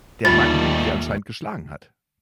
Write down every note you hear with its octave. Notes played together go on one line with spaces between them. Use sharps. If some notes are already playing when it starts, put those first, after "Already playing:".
D#2 D#3 G3 A3 F4 B5 A6